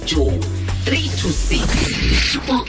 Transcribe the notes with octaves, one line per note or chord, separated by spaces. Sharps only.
C#2
F#2
F#1
A#1